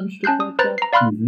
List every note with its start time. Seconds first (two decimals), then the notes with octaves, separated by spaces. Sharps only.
0.24 C#4 A5 F#6 G6 C7
0.40 D#6
0.59 B4 C5 A#5 F#6 A6
0.78 A#5 C7
0.93 D5 F5 B5 C6 F6 F#6